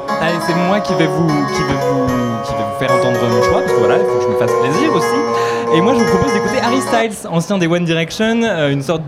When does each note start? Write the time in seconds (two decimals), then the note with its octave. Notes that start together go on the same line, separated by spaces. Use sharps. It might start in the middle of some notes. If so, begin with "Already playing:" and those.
Already playing: C#3
0.08 G#3 C#4
0.28 D#4
0.41 E4
0.48 C#3 D#4
0.88 F#3
1.28 G#3 F#4
1.48 F#4
1.55 G#4
1.68 C#3
1.81 B4
2.08 C#3 D#5
2.48 C#3
2.88 F#3 C#5
3.14 D#5
3.29 F#3 B4
3.42 C#5
3.68 B2 A#4
4.09 B2
4.48 A#2 A#4
4.74 F#4
4.88 A#2
5.02 G#4
5.28 A#2
5.67 A#2
5.99 G#4
6.07 A#2 A#4
6.28 G#4
6.47 G#3 G#4
6.67 F#4
6.87 C#3 D#4